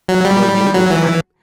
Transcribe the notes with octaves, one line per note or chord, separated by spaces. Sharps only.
F#3
G3
F#3
E3